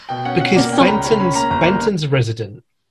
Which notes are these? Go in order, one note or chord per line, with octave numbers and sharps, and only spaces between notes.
B2 G5
C#4 F#5
B2 F#5
A#3 D5
C#4 G5
B5
C#2 A#5
C#4 B5
C#4 B5
A#3 A#5
G1 A#5
A#3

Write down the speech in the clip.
Because Benton's Benton's a resident.